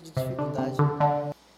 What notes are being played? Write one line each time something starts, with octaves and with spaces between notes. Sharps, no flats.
C3
D3
C3
D3
D3